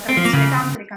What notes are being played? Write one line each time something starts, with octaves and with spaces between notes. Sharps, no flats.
C4
F3
A#3
C#3